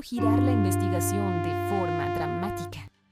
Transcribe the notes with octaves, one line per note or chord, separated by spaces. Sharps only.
G2 D4 F4 C#6